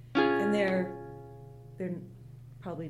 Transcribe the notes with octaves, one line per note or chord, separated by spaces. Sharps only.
C#4 F4 G#4